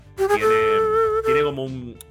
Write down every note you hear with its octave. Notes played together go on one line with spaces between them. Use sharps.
G4
G#4
A4
A4